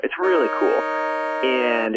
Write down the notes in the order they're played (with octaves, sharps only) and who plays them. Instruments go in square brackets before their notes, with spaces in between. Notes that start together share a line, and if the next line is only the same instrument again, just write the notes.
[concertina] D#4 A#4 C#5 D#5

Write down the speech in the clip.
It's really cool. And